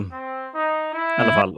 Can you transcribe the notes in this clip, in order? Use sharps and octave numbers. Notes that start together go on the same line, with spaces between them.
C4
D#4
E4